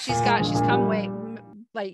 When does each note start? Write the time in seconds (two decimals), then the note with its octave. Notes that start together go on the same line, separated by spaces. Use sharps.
0.09 A#2
0.24 G#3
0.40 A#1
0.55 A#2
0.70 G3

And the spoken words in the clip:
she's got she's come way light